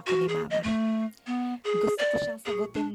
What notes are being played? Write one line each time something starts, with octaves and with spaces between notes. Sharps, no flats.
F#4
G#4
D#5
A3
B3
G#4
D5
G#4
D4